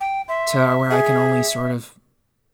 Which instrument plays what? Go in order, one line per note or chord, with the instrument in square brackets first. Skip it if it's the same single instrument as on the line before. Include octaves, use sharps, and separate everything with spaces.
[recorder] G5
[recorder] E5 [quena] C6
[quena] G#4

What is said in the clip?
to where I can only sort of